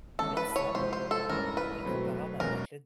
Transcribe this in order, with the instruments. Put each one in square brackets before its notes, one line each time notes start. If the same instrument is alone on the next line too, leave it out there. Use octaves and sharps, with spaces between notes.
[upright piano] E3 G#3 C#4 E4 [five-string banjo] A4
[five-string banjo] B4
C#5
[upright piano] C3 F3 G#3 C4 [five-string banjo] C5
[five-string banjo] C5
A4
[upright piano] G2 E3 G#3 C#4 [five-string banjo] A#4
[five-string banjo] B4
[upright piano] B2 F#3 A3 C4
[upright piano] E2 B2 G#3 C#4 [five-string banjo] A#4